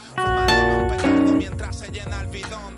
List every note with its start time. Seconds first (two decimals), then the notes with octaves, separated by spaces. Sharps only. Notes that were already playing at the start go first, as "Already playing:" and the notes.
0.18 F#4
0.48 A#2 A5
1.04 F#2 C#4 D#4 C#5